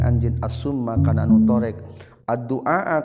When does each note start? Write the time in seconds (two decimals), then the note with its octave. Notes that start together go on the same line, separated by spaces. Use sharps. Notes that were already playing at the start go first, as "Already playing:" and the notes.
Already playing: E2 B2
0.96 F#2 D3 C#4
1.29 A3